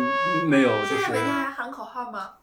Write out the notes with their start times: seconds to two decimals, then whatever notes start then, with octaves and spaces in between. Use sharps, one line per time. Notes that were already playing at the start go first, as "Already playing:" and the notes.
Already playing: C#5
0.52 G4
1.15 E4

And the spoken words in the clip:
没有，就现在每天还喊口号吗？